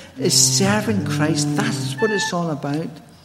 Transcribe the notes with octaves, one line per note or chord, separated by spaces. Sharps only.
C3
G#2
D3
C3
A5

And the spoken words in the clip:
is serving Christ, that's what it's all about.